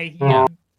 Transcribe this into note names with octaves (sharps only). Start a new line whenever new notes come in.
C#3
C3